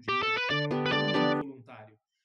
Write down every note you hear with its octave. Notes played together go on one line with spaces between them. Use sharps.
G4
A4
B4
D3 D5
B3 D4 G4
B4
D3 D5
B3 D4 G4